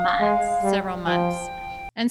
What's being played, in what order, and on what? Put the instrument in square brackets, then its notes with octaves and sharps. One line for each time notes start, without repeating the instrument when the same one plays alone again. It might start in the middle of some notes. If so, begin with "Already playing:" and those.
Already playing: [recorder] F5
[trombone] G#3
G3
[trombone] F3 [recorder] G5 G#5